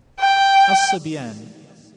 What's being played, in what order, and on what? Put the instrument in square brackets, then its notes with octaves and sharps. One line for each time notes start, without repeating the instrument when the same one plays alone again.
[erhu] G5